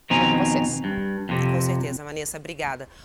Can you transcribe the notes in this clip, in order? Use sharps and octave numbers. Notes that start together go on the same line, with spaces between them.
F2 B2 D#3 C4 G#5 A#5
G2
F2 C3